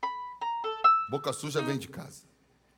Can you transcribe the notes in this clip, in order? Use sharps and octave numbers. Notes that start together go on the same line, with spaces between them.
B5
A#5
A4
E6
D#4